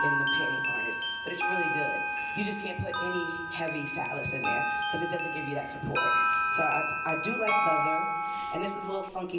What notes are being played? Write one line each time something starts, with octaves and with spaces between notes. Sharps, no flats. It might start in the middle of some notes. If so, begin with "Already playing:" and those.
Already playing: A#5 C#6 G6
G7
E7
G7
G#5 D#6 G6 D#7
D#7
E7
B5 D#6 G6
D#7
D#7
G#5 D#6 G6 E7
G7
E7
B5 E6 G6 D#7
D#7
E7
D#7
G#5 C#6 E6 C#7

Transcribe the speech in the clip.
in the panty harness. But it's really good. You just can't put any heavy phallus in there because it doesn't give you that support. So I, I do like leather, and this is a little funky